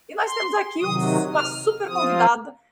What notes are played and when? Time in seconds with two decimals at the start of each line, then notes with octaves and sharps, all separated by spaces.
0.26 C6
0.79 C3 D#3 F#3 D#6
1.33 F6
1.88 F3 C4 F4 D#6